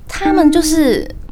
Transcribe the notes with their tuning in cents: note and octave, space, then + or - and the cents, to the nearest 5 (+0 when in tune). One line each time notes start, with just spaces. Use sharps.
D#4 -5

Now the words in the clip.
他们就是，